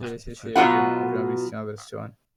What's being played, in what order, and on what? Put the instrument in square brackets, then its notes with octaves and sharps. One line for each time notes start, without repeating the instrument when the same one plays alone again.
[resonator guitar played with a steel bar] B2 F#3 D4 F4 F#5